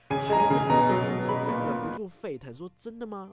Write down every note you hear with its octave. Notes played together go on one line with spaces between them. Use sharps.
C#3 G#5
G#3 A#5
G#5
C#3
B2 A#5
F#3
B2
G#3 B5
A#2
A#2